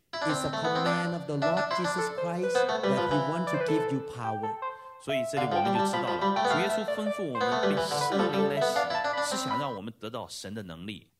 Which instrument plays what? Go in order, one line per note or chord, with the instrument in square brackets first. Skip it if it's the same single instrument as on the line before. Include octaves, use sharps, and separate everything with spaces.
[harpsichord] E4
D4
C4
A3
B3
C4
[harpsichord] D4 [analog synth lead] D5
[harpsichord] D4 [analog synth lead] E5
[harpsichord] D4
[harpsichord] E4 [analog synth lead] C5
[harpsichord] D4
[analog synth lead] A4
C5
B4
[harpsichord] B3 [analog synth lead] C5
[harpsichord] A3
[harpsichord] G3 [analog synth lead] B4
[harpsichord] F3
E3
[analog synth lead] D5
C5
B4
A4
G4
A4
C5
E5
[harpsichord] D3 [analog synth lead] F5
[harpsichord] F3
[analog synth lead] G5
[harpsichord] G3
[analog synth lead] A5
[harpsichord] G3
[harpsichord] F3 [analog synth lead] B5
[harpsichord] F3 [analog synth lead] B5
[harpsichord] G3 [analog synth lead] B5
[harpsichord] A3 [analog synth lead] G5
[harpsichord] B3
[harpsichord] A3 [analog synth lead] F5
[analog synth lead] E5
D5
D5
C5
[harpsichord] B3
A3
[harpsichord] G3 [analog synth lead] B4
[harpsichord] E3
D3
[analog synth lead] B4
[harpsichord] G3
[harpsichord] F3 [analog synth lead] A4
[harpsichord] G3
[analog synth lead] A4
E5
[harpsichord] B3
[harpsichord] D4 [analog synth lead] F5
[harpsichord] E4
[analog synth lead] A5
[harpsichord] D4
[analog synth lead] B5
[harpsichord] D4
C4
[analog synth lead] B5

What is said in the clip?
is a command of the Lord Jesus Christ that He wants to give you power. 所以这里我们就知道了，主耶稣吩咐我们被圣灵来洗，是想让我们得到神的能力。